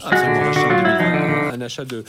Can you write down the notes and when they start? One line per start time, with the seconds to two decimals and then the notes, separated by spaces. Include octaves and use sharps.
0.12 G#3 F#4
0.27 D3
0.41 D3
0.56 D3 F#4
0.70 F#3 F4
0.85 F#3 E4
1.00 F3 D#4
1.14 D3
1.29 D3